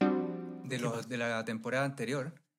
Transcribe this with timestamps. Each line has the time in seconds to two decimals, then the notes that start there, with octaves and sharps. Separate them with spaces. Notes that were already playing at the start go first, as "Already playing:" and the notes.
0.01 F3 G3 C4 D4 F#4